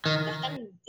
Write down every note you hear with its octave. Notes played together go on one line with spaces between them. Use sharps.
D#3